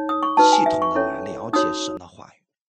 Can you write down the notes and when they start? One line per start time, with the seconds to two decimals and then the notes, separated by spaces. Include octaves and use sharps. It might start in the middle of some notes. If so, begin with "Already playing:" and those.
Already playing: D#4 C#5
0.09 D#6
0.23 C#6
0.37 D#4 F#4 B4 A5
0.52 G#5
0.66 E5
0.82 C#6
0.95 C#4 E4 A4 C#5
1.53 D#4 F#4 C#5 D#6